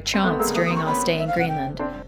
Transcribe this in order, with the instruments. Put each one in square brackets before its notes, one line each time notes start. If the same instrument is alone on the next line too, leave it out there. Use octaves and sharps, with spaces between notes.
[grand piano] C4
[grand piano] A3 B3 [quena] F#6
[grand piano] G#3 A#3 [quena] E6
[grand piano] A3 B3 [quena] D#6
[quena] D#6
[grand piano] A#3 C4
[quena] C#6
[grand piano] B3 C#4 [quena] B5
[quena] E5
F5
F#5
G5
[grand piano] C4 D4